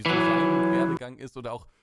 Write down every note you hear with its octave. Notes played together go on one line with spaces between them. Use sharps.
E3 F#3